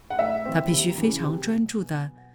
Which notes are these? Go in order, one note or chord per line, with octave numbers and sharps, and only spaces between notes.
F#5
A2 E5
E3 C4
D#2
C#3 E3
C3